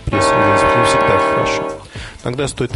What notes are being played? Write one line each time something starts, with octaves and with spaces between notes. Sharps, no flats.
D#3 G3 A3 C#4 D4 E4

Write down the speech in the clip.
пресс-релизов не всегда хорошо. Иногда стоит